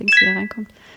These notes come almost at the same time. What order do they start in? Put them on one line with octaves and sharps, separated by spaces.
E7 G#6 B6